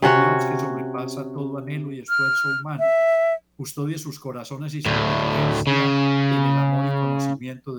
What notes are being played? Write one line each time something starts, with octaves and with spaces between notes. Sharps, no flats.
C3 C#4 F#4 C#5
F6
E5
D2 A2
C#3